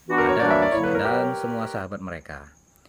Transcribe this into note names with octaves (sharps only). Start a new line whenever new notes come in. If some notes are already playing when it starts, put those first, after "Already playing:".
E3 B3 D4 F#4
A#4
C#5
E3 G3 A#3 D4 F#4 D5
E5
D5
D3 F#3 A#3 E4 C#5
B4
A#4
F#3 B3 G4